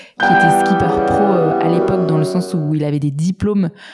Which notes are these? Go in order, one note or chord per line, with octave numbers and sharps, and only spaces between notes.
E3 G3 B3 G5 G6
C#3
F#2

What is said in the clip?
qui était skipper pro euh, à l'époque dans le sens où il avait des diplômes